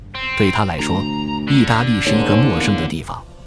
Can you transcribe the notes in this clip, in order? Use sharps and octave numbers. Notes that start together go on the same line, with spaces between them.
C4
D2 A#5
D3
D#2 G#2 C#4 C#5
E2 A#3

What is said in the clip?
对他来说，意大利是一个陌生的地方，